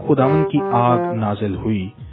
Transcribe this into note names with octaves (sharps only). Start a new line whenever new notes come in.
G3
G3
F3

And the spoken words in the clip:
خداون کی آگ نازل ہوئی،